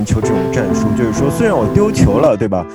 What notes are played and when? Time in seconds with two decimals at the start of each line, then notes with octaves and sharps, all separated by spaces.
0.22 C3 A4
0.69 D2
1.16 E3
1.63 C3
2.10 D3